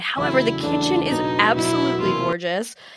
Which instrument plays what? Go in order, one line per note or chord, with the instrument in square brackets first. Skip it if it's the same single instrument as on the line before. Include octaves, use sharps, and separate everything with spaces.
[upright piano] E2 C#3 F#3 A3 [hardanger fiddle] E4
[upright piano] E2 C#3 F#3 A3 [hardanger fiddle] D4
[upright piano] B2 F#3 B3 [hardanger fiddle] D#4
[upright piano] B2 F#3 B3 [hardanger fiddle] E4
[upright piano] E2 C3 F3 A#3 [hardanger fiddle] F4